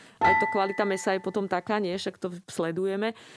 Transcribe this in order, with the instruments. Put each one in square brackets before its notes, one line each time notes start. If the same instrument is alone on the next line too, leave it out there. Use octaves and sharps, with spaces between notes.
[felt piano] A5 B6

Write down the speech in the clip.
aj to kvalita mesa je potom taká, nie? Však to sledujeme.